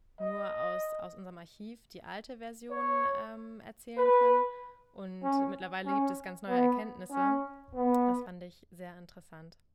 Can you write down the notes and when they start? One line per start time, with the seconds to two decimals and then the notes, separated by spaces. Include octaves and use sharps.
0.20 D#5
2.70 C#5
3.97 B4
5.23 C#4
5.85 C#4
6.49 B3
7.11 C#4
7.74 B3